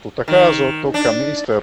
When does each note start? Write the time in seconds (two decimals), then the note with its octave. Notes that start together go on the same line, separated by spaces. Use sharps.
0.28 D#3
0.94 D4